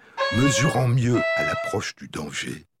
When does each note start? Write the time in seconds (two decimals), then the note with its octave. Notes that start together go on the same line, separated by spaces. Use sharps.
0.18 C#5
1.14 E5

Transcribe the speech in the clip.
mesurant mieux à l'approche du danger